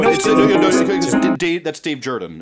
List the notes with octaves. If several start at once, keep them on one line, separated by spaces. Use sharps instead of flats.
G4 G5
E3 C4 D#4 C#6 D#6
D#4 F4 G#4 A#4 D5
C4 E4 G#4 B4 C#5
C#4
G#3 C4 D#4 E4 G#4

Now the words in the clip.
he it's, did uh, no, newest one, because too. Dave, that's Dave Jerden.